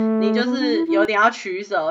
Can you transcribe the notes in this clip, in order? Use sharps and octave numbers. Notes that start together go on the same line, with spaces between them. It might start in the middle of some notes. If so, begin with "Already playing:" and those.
Already playing: A3
B3
D4
E4
E4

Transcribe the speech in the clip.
你就是有点要取舍。